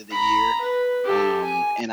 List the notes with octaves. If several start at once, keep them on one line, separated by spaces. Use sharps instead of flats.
A#5 B5
B4
G4 A4
G#5